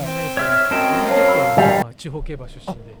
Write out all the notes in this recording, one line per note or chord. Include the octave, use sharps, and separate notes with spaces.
C4
C#5 E5 F6
F#2 C4 D#5 G5 A5 D7 E7
C5 C#5 F5 A5
B5 E6 C7
F#2 G3 F7